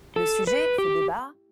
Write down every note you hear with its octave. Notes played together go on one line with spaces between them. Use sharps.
A4
B4
G4